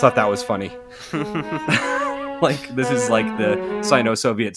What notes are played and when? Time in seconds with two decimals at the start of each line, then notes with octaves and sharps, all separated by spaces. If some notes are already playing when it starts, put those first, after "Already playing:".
Already playing: B3
1.15 G#3
1.42 D#4
1.70 C#4
2.82 B3
3.11 A3
3.39 F#3
3.67 G#3